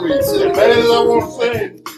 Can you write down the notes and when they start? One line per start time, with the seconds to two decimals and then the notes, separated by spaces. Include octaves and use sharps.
0.10 C#5
0.18 C5
0.27 G#4
0.36 G4
0.45 F4
0.57 G#4
0.68 A#4
0.80 A#4
0.92 G#4
1.03 F4
1.15 D#4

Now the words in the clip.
three. As bad as I want to sing.